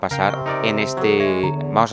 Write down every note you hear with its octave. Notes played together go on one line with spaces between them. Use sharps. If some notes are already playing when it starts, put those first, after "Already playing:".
C#3 A#4 F5 G5
C3 C4 C#6
D#4 A#4 D5
F#3 A4 E6
G#3 C#5 E5
E2 D3 A#5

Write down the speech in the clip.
pasar en este... Vamos